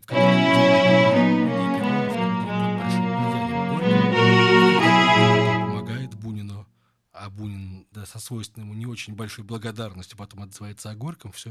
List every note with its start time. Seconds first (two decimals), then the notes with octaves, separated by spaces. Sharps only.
0.12 B2 F#3 C#4 E4
0.46 B2 F#3
0.79 B2 F#3
1.12 A#2 F#3 B3 D#4
1.46 C#3 F#3 A#3 C#4
1.79 C#3 E3 G#3 B3
2.12 A#2 F#3 A#3
2.46 A#2 F#3 G#3
2.79 A#2 F#3 A#3
3.13 B2 F#3
3.46 C#3 F#3
3.79 A#2 F#3 G#3 B3
4.13 A#2 F#3 F#4 A#4
4.47 A#2 F#3
4.80 B2 F#3 E4 G#4
5.13 A#2 F#3